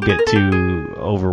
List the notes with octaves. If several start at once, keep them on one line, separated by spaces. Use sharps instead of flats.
G4
G#4
A#4
A4
G4
G#4